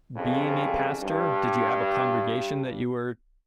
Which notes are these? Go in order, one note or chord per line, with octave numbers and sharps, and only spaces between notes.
C2 F2 C#3
G2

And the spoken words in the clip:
being a pastor? Did you have a congregation that you were